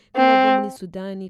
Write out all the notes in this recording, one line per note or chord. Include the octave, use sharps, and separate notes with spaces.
C4